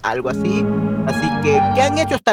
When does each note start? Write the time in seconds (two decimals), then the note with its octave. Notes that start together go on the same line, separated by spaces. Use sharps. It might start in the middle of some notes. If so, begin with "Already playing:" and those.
0.23 A2 E3 G#3 C#4
1.09 G1 G2 D3 G3 A#3 G#5
1.52 G5